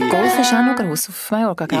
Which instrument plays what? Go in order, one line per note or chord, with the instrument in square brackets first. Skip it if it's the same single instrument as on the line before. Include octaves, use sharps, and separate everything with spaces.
[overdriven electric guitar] A4
F4
F#4
B3